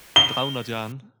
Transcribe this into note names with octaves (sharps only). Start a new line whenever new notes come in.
G7